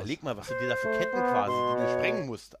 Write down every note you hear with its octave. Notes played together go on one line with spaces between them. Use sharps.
C5
A3
B3
B2 C6
C#5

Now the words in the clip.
Überleg mal, was du dir da für Ketten quasi, die du sprengen musst.